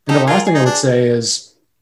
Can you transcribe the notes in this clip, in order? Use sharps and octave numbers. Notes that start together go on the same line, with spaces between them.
D#4 G4 A4
F4 G#4 A#4
G#4
D#4
D4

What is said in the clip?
And the last thing I would say is